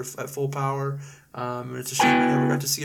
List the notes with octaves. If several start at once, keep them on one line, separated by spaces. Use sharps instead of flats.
B3 E4 F#4 B4 G5 G#5